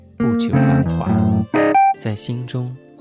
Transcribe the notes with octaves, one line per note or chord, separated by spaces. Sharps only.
A#3
C#3 A3 C4
E2
F#2 A2
D#4 E4 G#4 B4 D5 D#5
G5